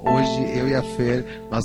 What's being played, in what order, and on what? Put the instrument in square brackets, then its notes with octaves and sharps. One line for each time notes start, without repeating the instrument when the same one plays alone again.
[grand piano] C3 A3 E5 A5